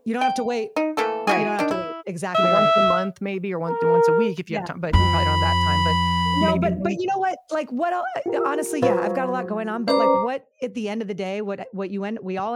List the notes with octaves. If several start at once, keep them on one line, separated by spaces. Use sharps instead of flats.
G5
D#4
E3 A3 A#3 A4
E4 F#4 G#4
D#3 D4
E4
E5
A#4
F2 B5
F4 G4 A#4
F#3 F4 B4 C5
C#4 B4 C5 D5 A#5 D6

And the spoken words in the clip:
You don't have to wait. right? You don't have to wait. Exactly once right. a month, maybe, or once once a week if you have time. But you probably don't have that time. But No, but but you know what? Like what? el- Honestly, yeah, I've got a lot going on. But like, what at the end of the day, what what you end we all